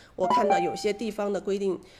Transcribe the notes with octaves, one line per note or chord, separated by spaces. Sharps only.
F5
B5
F5
D5
G5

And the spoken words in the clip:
我看到有些地方的规定。